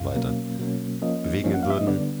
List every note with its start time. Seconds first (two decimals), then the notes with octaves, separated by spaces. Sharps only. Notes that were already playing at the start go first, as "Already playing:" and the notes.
Already playing: F5
0.16 B2 F#3 A#3 C#4
0.59 B2 F#3 A#3 C#4
1.02 F3 A#3 C#4 D#5
1.44 F3 A#3 C#4
1.54 F#5
1.63 F5
1.70 E5
1.78 D#5
1.87 D3 G3 B3 D4 D5